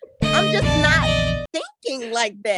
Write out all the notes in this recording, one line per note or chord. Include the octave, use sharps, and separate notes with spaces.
D3 A3 D#5
A#1 E2 C#3 D5 A5
D5 D#5